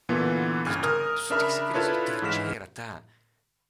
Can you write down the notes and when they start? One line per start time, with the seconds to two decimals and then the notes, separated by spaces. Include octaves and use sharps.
0.09 A#2 D3 E3 B3 F4
0.66 G1 C#3 G#5 F6
0.83 A#4 D#6 F6
1.30 C#3 D4 A#4 E5 B5 F6
1.74 D4 E4 F4 A4 B4 C#5
2.22 G#2 E3 G#3 F6 B6 E7